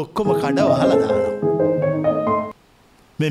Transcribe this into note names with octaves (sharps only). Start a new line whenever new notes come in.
E3 G#4
C#4
E3 E5
D#5
C#4 C#5
C5
A2 A4
G#3 C5
G#3
E3 G#4
D#4 C5
D#3
C#5
D#4
D#5
A3
A3 C6